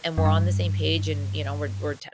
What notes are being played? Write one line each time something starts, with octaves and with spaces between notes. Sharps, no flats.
F#2
G2